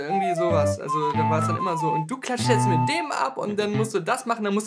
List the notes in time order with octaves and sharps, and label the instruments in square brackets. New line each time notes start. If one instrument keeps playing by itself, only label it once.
[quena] G5
F5
E5
[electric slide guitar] G2 [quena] D5
[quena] C6
B5
[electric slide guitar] A2 [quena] A5
[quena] E6
D6
C6
B5
A5
[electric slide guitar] A2
[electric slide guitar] B2 [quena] A5
[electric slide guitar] C3